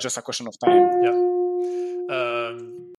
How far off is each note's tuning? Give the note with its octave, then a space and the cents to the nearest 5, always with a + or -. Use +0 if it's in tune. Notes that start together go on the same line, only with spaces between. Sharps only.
F4 +40